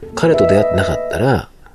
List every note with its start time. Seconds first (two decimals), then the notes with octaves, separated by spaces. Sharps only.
0.03 A4
0.13 A#3
0.23 B4
0.34 E5
0.44 D#5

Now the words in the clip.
彼と出会ってなかったら、